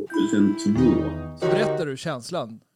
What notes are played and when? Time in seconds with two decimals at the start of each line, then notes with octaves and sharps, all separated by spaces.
0.10 E4 B5 G6
0.75 E2 D#3 D#4
1.42 D3 D#3 F#4 G4 C#5